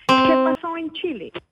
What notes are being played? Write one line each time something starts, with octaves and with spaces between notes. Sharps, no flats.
C4